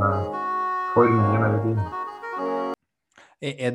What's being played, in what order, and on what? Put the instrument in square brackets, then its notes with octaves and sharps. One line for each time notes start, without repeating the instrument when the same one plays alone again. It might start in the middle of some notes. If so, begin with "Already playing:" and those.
Already playing: [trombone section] G#2 D#3 G#3 C#4
[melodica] G#4
F#4
[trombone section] G#1 F#2 D#3 A#3 C#4
[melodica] D#4
G#4
F#4
G#4
A#4
F#4
[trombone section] F#2 F#3 A#3 C#4 A#4 [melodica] G#4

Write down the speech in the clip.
med for mye medisin. Er